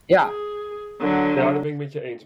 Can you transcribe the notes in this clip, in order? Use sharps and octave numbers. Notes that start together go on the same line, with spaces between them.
G#4
D3 F#3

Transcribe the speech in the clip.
Ja, Ja, dat ben ik met je eens.